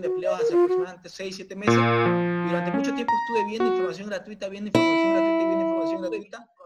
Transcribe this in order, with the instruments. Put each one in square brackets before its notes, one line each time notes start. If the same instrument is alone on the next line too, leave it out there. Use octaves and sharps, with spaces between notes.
[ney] F#4
D#5
A#4
F4
F#4
[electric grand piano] A#2
F3
C#4
A#5
F#4
[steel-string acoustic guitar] E4